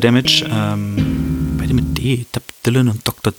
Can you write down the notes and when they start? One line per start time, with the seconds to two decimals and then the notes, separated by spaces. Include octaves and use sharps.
0.25 D#3
0.97 A1 D2 D#3 C4